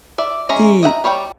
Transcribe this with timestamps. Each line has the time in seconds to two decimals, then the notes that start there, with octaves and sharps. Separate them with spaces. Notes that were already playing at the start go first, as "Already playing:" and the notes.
0.18 D5 E5
0.49 G#3 C#4 E5 A#5
0.83 D#5 E5 F#5 A#5
1.04 G3 C#5 D5 E5 G5